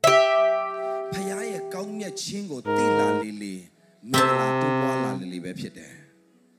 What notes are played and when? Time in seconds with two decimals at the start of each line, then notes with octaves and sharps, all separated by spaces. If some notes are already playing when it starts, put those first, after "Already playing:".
0.04 G4 E5
2.66 G#2 A#4
4.14 C3 C4 E5 A5